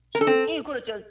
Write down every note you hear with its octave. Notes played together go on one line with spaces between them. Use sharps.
A#4
A4
C4